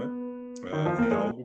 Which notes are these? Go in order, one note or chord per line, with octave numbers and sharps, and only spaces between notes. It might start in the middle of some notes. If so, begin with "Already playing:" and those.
Already playing: B3
D#3
F3
A#3
G#3